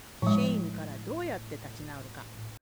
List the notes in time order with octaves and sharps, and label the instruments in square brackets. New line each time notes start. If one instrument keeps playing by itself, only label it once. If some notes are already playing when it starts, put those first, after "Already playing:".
[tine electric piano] A2 [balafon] F3 G#3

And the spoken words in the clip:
shame からどうやって立ち直るか、